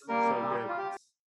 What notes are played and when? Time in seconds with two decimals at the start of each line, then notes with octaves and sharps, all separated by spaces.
0.08 G3 A#3 A#4
0.68 F4
0.77 G4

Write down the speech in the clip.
play. So conference.